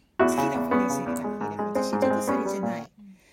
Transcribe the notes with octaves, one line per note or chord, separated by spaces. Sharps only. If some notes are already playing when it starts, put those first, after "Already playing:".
E2 E4 F#4
C#3
E2
E2 B3 C#4
C#3
E2
G#3
G#2
G#3
G#3 C4
G#2
C4
G#3
G3 B3 C#4
G3
A#2